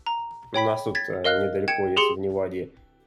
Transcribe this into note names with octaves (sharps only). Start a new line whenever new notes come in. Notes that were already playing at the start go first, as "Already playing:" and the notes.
A#5
C#5 G5 B5 B6
G#6 A6 B6
A#4 D#5 F5 F6 F#6
G5 G#6 C#7 E7
G4 G#4 C6 C#7 F7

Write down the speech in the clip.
У нас тут э, недалеко есть в Неваде